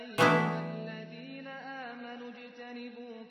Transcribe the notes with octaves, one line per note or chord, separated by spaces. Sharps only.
E3 F#3 A3 B3 D4 E4